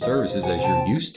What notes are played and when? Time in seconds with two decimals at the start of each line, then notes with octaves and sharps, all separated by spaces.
0.01 E3 D#5 F5
0.29 C3
0.43 F#5 G#5
0.57 C3
0.64 G5 A5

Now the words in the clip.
services as you're used